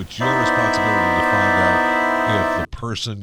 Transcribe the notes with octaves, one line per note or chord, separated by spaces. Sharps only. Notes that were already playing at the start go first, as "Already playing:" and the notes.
B3 D#4 E4 C5 D5 E5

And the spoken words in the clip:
It's your responsibility to find out if the person